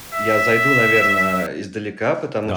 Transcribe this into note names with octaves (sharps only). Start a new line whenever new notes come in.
E5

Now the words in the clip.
Я зайду, наверное, издалека, потому да.